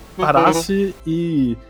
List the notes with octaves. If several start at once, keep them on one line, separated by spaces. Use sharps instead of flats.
F#3
E3
D#3
E3